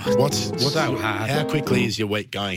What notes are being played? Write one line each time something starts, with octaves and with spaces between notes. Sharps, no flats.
C3 G#3 A3 A4 B4
E2 G#2 C3 E4 F#4
E3 F3 A3 A4
D4 E4 F4 D#5
A3 C4 A4 A#4 C#5 D#5
D#2 G#2 D3 G3 D4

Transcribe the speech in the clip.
what's what's so your- hard. How quickly is your week going?